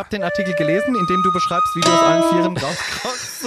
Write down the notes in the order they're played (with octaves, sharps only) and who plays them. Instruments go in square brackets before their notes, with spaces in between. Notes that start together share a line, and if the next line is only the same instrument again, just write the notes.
[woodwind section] D5
D#6
[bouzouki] D#4 E4